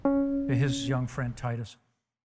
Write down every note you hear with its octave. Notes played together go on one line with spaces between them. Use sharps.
C#4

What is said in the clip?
to his young friend Titus,